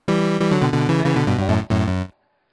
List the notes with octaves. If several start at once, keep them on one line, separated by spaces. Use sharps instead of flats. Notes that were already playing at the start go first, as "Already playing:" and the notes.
E3 G3
E3 G3
D3 F#3
B2 D3
B2 D3
C#3 E3
C#3 E3
B2 D3
G2 B2
G2
F#2 A2
F#2 A2
F#2